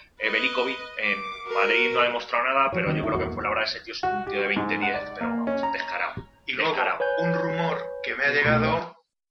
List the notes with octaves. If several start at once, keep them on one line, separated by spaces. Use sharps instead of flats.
B4 D#5
D6
F#4 A#4
F3 F#4 C#5
D#2 D#3 C4 C#4 F#4
D#4 E4 A4 E5
E2 A#2 A#3 F#4
B3
F#4
G4
G#2
F#5
D5
A#3
C#4
A#5
B4 C#5 G#5 G6
C2 B2 A3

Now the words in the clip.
eh, Belikovic en Madrid no ha demostrado nada, pero yo creo que en Fuenlabrada ese tío es un tío de 20-10, pero vamos, descarado. Y luego, un rumor que me ha Un llegado, rumor.